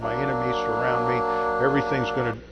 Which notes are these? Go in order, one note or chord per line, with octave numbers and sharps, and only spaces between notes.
F#3 A#3 D4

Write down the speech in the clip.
My enemies surround me. Everything's going to,